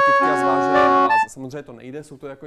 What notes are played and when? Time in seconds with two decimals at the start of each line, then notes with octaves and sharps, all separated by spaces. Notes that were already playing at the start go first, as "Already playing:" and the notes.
Already playing: C#5
0.21 C#4 F#4
0.74 D5
1.10 A5